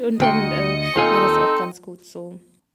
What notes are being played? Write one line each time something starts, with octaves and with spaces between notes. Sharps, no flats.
D2 D#5 G5 C6 D#6 C#7
D#2 C4 D#4 F4 A4 G#5